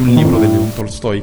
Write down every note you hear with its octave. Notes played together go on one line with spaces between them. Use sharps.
B2
D#3
F2
A2